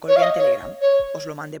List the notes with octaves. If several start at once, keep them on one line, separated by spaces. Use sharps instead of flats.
C#5
F5
D#5
C#5
C#5